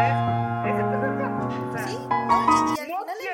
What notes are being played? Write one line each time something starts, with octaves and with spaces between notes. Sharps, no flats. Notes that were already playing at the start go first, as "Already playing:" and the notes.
Already playing: A#2 F5 G#5
A#2
G#3
C#4
B2
B2
A#3 G#5 B5
A#5 C#6
D#4 B5 D#6